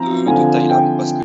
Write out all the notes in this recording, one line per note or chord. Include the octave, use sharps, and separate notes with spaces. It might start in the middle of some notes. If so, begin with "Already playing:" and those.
Already playing: F3 C4 A#5
D3 F3 C4 F4 G#5
G5